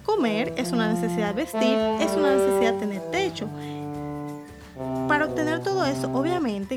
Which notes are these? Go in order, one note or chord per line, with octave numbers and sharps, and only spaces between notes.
E3
F3
A3
G3
E3
D3
C3
B2
C3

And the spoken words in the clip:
comer, es una necesidad vestir, es una necesidad tener techo. Para obtener todo eso, obviamente,